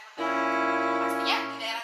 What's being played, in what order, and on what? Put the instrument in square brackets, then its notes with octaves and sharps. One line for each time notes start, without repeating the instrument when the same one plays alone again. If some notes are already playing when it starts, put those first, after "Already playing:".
[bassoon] A#2 [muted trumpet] C#4 [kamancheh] E4